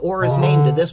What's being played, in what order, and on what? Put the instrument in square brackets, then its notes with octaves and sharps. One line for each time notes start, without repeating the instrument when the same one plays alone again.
[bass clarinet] B2
C#3
D3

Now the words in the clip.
or his name to this